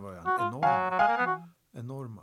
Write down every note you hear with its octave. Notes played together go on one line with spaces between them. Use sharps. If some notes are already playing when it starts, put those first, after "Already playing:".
F#4
F4
F#3 F5 G#5
F#3
G#3 F5 G#5
A#3
B3
F#4